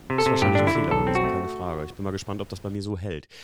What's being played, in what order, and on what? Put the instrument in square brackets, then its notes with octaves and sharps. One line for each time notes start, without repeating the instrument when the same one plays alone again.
[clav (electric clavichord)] C3
A4
C3
G2 G4
D3 D4
E4
D3
B1 A4
C4
F#4
A3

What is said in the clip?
ist wahrscheinlich ein Fehler gewesen, keine Frage. Ich bin mal gespannt, ob das bei mir so hält.